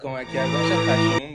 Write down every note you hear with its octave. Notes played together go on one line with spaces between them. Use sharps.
A2 E3 A#5 D6
A#5 D6